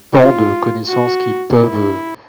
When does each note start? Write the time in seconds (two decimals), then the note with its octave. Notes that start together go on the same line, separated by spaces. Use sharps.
0.20 F4
0.88 F#4
1.57 E4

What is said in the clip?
pan de connaissances qui peuvent euh,